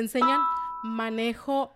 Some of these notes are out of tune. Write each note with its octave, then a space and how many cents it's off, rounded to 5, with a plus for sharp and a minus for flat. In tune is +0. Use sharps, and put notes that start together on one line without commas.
B5 +0 E6 +0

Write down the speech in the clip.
enseñan manejo